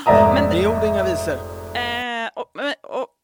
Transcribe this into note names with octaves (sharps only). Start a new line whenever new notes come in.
F1 G#2 D5 E5 A#5 D#6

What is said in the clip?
Men det, det är ord och inga visor. Eh, och, och,